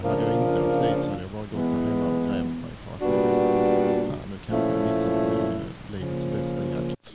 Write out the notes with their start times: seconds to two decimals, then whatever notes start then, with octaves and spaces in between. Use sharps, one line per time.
0.02 C#3 F3 A#3 D4 F4
1.51 E3 G#3 B3
3.00 A#2 G3 B3 D4 F#4
4.49 A#2 F3 A3 C#4 E4
5.98 C#3 F3 A#3